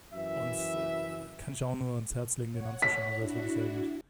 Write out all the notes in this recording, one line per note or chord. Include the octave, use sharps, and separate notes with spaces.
F#2 E3 E5
C#5 F#5
B6
D4 E4 F#4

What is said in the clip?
Und äh, kann ich auch nur ins Herz legen, den anzuschauen. Also er ist wirklich sehr gut.